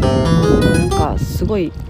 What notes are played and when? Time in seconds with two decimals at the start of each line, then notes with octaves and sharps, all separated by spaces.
0.02 C3
0.25 E3
0.43 G#3
0.62 B4
0.74 G#5
0.91 G4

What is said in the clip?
なんかすごい